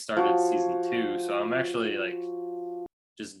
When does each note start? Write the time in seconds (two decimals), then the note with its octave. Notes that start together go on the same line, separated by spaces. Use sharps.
0.17 F3 F#4 C#5